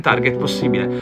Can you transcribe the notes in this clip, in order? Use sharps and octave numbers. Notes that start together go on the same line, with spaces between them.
B2 B3
B3
G3
C#4
B2 B3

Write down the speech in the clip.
target possibile.